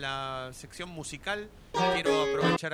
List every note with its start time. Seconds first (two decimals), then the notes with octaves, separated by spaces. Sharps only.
1.74 F3 G4 A#4
2.05 C#4 G#4
2.41 E3 B3 D4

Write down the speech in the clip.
la sección musical, quiero aprovechar